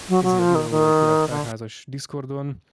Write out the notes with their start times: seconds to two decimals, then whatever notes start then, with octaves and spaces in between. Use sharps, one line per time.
0.09 F#3
0.24 F#3
0.39 F3
0.55 D#3
0.70 D#3
1.30 D3